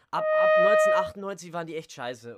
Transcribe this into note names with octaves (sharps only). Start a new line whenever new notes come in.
D#5